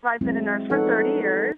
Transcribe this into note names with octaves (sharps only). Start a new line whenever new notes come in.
F#3 G#3 C4 E4
F3 D#4 A4 B4 C#5 F#5